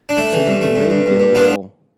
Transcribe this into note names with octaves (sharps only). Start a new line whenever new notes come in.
D4
A3 E4
E3
G2
A3
G2
G2
G2
G2
B3 D4 F4